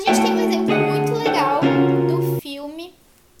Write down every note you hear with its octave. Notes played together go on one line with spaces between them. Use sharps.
A3 E4 F#4 C#5 G5
D3 G#4 D#5 F#5
A4 C#5 F#5 G5
C#3 C#4 F4 F#4 A#4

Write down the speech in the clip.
gente tem um exemplo muito legal do filme